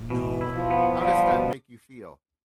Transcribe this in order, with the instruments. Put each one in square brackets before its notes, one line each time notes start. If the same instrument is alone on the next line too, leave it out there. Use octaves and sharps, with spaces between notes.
[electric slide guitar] B2 [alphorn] E3
[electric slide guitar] E4
[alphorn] F3
[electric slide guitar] B3
[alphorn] F3 [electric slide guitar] G3
[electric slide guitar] B2